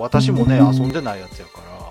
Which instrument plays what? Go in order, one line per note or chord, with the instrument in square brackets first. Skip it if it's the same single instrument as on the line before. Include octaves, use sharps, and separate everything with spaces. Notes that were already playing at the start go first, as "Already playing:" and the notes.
[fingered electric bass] C3 [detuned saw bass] G#3
[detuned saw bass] A#3
[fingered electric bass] C3
[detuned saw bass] C#4